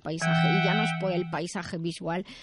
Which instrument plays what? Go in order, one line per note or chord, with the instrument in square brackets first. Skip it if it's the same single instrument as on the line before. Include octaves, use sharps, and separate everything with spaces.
[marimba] E3 [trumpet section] E5 F#5 G5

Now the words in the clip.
paisaje y ya no es por el paisaje visual